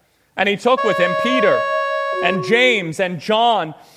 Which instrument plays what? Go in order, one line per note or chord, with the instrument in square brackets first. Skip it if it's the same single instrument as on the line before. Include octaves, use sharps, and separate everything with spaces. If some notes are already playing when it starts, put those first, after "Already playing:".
[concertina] C#5 [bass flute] D#5
[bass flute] F#4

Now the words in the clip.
And he took with him Peter and James and John